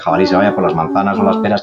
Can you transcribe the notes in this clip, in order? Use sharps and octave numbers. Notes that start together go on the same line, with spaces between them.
D4
C#4
F#4
G4
C#4
A3